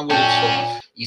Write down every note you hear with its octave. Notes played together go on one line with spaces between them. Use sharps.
A#2 C#4 F#4 A4 D5 G5